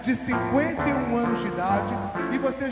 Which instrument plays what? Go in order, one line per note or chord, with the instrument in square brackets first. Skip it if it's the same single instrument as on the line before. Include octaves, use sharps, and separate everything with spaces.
[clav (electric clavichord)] A2 F3 A#3
E2 D3 A3 D4
D3 F3 A#3
G2 F3 A3
F3 A3 C#4 E4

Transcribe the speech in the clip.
de 51 anos de idade e você